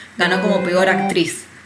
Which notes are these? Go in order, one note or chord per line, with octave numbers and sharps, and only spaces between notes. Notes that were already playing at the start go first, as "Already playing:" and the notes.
F#3 B4
C5
G3 F5
F#5
G5